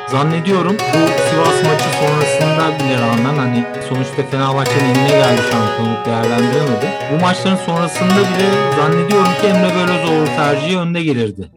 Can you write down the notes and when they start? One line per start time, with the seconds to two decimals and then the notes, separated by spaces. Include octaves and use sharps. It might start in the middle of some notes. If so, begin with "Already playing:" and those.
Already playing: F#3 G#4
0.11 B2
0.30 B2
0.50 C#3
0.69 C#3
0.79 F#4
0.88 F#3
0.93 D#4
1.06 C#3 C#4
1.18 B4
1.25 F#3 G#4
1.44 C#3 F#4
1.64 C#3 D#4
1.79 F#3 B3
1.93 C#4
2.02 F#3
2.07 B3
2.21 C#3 C#4
2.40 F#3 D#4
2.59 C#3 C#4
2.79 C#3 C#4
2.97 C#3 C#4
3.13 C#4
3.17 G#3 B3
3.36 G#3
3.55 G#3
3.74 C#3
3.94 F#3
4.13 F#3
4.31 F#3
4.51 F#3
4.66 B2 B3
4.79 B3
4.89 B2
4.95 C#4
5.08 F#3 D#4
5.24 B2 G#4
5.37 B4
5.47 F#3 G#4
5.67 F#3
5.85 F#3
6.05 F#3
6.23 B2 B4
6.38 G#3 G#4
6.53 B4
6.61 G#3
6.67 F#4
6.81 G#3 C#4
7.00 B2
7.19 B2
7.39 B2
7.58 F#3
7.76 F#3
7.95 B2 D#4
8.10 F#4
8.15 B2
8.24 F#4
8.34 F#3
8.39 G#4
8.53 C#3
8.72 C#3
8.92 C#3
9.10 C#3 G#4
9.25 C#4
9.30 G#3
9.39 D#4
9.49 G#3 D#4
9.68 G#3 D#4
9.87 G#3 C#4
10.06 G#3 B3
10.25 B2 C#4
10.44 B2 D#4